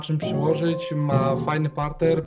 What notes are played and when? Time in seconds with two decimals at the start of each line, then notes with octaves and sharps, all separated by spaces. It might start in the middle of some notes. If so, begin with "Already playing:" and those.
0.22 A1 A2 F#3 D#5
0.33 C#5
0.45 C5
0.56 C5
0.68 C5
1.11 E1 D#2 C#3 F#3
2.01 C3 F#3